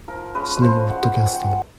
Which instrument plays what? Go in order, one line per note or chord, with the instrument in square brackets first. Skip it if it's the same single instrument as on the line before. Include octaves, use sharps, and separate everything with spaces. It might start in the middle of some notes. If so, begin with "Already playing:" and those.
[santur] F3 A#4
G#3 C#4 B4
F3 C5
G#3 C#4 F#5
F3 G5
F#5
G#3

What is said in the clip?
シネマポッドキャスターの